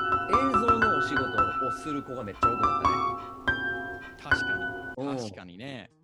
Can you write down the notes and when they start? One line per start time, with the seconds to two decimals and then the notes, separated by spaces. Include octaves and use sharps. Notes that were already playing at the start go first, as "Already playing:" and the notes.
Already playing: E6 F#6
0.12 E6
0.33 D6
0.54 E6
0.68 E6
0.82 F#6
1.16 F#6
1.38 E6
2.43 E6
2.63 D6
2.85 C#6
3.48 G6
4.31 F#6